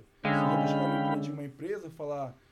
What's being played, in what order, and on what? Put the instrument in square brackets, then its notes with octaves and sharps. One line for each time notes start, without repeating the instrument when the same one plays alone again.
[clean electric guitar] D3 [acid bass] G#3 [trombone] C#4 [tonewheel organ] F5 G5 B5